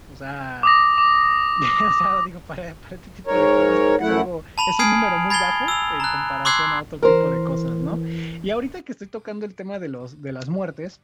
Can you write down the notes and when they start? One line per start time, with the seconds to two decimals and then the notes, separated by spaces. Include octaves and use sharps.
0.63 D6 D#6 A#6
0.98 D6
3.27 G#2 A#4 C#5
4.01 F#2 A3 E4 F#5
4.58 A5 B5 F7 F#7
4.79 G#5 D#6 F6 G#6 C7 D7
5.30 B5 G#6 A6 C7 F7 G7
5.68 E6 F7
6.00 A#5 F#6
6.45 C6 D6 E6 F#6 G#6 C7
7.03 E3 A#4 C5